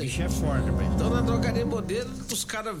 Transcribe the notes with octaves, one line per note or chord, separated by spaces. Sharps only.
F1 C#2 A#2 F#3 G3 C4